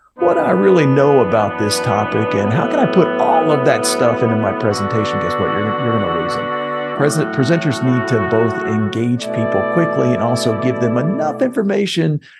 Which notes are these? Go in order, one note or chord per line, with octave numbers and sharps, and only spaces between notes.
F#2 E3 B3 D4 B4
A2 F#3 B3
D3 B3 F#4 D5
A2 F#3 A3 F#4
B2 A3 E4 D5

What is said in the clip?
what I really know about this topic and how can I put all of that stuff into my presentation? Guess what? You're, you're going to lose them. Present, presenters need to both engage people quickly and also give them enough information